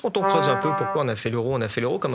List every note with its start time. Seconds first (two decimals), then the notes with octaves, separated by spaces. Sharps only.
0.21 G3
0.62 G3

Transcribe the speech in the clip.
Quand on creuse un peu pourquoi on a fait l'euro, on a fait l'euro comme